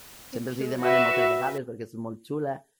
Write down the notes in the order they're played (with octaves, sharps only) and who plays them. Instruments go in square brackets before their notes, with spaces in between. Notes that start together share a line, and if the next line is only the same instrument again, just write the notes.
[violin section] F#4 B4 E5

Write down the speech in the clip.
sempre els hi demanen moltes vegades perquè és molt xula.